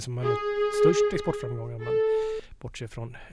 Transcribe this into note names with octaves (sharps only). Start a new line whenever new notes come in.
G#4
A4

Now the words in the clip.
som har nått störst exportframgångar om man bortser från